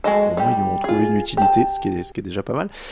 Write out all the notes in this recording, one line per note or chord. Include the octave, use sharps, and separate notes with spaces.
G#3 F#4 D#5 A5
G3 G4
F4 G#4
G4 A5